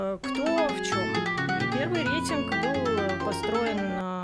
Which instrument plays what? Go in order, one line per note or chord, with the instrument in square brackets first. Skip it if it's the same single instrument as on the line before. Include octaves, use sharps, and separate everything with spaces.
[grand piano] C4 [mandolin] C#5
[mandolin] A#4
[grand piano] G#3 [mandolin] A4
[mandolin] G#4
[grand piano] F#3 [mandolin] G#4
[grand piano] A2 [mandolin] A4
[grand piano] F3 [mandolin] G#4
[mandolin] G4
[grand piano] C#3 [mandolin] F#4
[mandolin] F#4
[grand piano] A#2 [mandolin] G4
[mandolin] G#4
[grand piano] A#2
[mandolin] A#4
[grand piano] F2 [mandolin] B4
[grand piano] A3 [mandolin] C#5
[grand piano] E3 [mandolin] G4
[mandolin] G#4
[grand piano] F#2 [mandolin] G#4
[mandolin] A4
[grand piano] F4 [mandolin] G4
[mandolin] G4
[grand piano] C#4 [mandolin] C5
[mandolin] A#4
[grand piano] A3 [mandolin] G#4
[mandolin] A4
[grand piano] D4 [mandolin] G#4
[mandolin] G4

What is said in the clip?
кто в чем. И первый рейтинг был построен